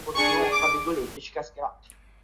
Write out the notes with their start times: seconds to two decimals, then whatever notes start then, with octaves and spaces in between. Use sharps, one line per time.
0.17 D4 G#4 C#6
0.54 D6